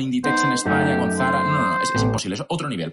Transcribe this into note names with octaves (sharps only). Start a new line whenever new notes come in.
B3 D#4 C5
F#2 A3 D#4 G4
C5
A1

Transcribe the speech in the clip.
Inditex en España, con Zara, no, no, no, es, es imposible, es otro nivel.